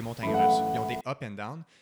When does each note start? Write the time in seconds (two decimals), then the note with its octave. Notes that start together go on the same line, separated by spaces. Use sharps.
0.23 F#2 E3 A3 B5
0.34 F#5